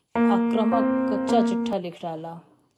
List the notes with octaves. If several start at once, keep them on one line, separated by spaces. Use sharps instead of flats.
A#3
C4
A#3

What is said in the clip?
आक्रामक कच्चा चिट्ठा लिख डाला